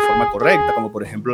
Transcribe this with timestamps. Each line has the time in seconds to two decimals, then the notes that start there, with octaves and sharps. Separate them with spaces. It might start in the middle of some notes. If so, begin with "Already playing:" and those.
Already playing: G#4
0.42 G#4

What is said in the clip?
forma correcta, como por ejemplo